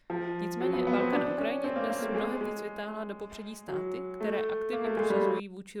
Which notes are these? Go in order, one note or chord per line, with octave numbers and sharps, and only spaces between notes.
F3
F#3
B3
B3
C4
D4
C#4
C4
A#3
A#3
A3
G#3
G#3
F#3
A3
A#3
A3
G#3
G3
F#3